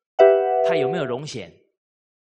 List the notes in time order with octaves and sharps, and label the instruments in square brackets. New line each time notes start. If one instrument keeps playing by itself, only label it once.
[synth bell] G4 B4 E5 F#5